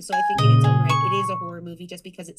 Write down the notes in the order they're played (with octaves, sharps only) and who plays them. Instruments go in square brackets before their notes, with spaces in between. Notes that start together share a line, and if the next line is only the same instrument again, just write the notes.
[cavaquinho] G#5
[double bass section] A#2 C#3 [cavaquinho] D#5
[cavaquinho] G#4
C#6